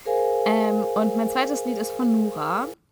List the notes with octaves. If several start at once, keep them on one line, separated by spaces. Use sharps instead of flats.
G#4 A#4 C5 F5 G#5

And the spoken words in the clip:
Ähm, und mein zweites Lied ist von Nura.